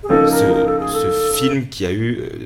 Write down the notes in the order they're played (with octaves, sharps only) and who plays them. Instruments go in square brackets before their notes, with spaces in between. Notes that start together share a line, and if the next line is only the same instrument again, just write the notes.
[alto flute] G#4
[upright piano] C#3 F3 A#3 D#4 [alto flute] A4
[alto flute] A#4
A#4
A4
G#4
A4